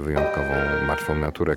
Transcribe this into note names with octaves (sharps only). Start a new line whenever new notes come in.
G4 D#5 G5
A#4